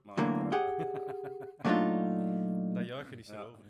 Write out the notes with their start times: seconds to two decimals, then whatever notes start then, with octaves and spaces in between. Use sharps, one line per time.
0.17 E2 A2 D3 E3 F#3 A#3
0.52 G4 G#4 F#5 G5
1.65 A#2 F#3 A3 D4 D#4 F4